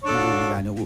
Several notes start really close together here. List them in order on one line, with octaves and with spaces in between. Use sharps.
C#5 D4 A4 F5 F#4